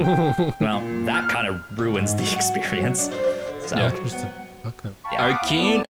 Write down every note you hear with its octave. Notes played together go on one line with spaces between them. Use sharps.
G5
A#2
F6
C#3
G#2
F#3
F#4
F#3
D4
C5
D4
D3
F3
F#3
B3
F5 G5 A5 B5 C#6
F5 F#5 B5 D6 D#6
D#2 E4
B3 A4 D5 A5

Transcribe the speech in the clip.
well that kind of ruins the experience so Yeah. Interesting. Okay. Yeah. Arkane,